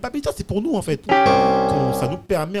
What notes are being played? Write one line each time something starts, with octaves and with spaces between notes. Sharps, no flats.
C#4 G4
C2 C5 C#6